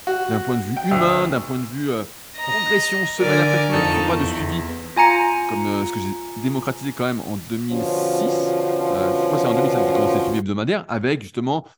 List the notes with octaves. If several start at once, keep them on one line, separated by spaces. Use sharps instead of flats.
F#4
G5
D2
D#5 A#5
D3 A#4 D5 G#5
F2 D#4 A4 C#6
E2
F4 G#5 A#5 C#7
B2 D3 F3 C#4 F#4